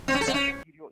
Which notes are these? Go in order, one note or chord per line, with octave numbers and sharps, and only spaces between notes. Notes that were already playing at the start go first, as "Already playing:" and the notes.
C4
C#4
A4
C4
C#4